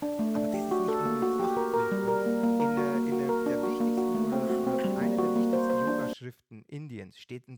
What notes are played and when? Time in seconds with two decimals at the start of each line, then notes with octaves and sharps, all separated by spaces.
0.02 D4
0.19 A3
0.36 D4
0.54 G4
0.71 F#4
0.88 A4
1.05 A#3
1.22 F#4
1.40 G4
1.57 A#4
1.74 A#4
1.92 G3
2.08 A#4
2.26 A#3
2.43 A#3
2.60 A#4
2.77 F#4
2.94 A#3
3.12 F#4
3.29 A#4
3.46 D4
3.63 F#4
3.80 A#3
3.97 F#4
4.15 A3
4.32 C4
4.50 F#4
4.67 C4
4.84 G3
5.01 A#3
5.18 F#4
5.36 A#3
5.53 C5
5.70 C5
5.87 D4